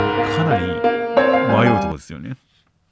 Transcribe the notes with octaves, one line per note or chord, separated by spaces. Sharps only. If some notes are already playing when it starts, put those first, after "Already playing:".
Already playing: C#2 G#2 A#4
A#3
A#3
A#3
C4 C#5
F5
G3 G#5
G#5